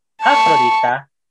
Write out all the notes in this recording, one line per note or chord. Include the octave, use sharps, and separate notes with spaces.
A5 C#6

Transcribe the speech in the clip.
Afrodita,